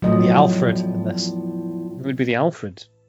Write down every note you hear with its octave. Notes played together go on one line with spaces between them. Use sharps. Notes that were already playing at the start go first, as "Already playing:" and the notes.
E2 A2 F3 F#3 D#5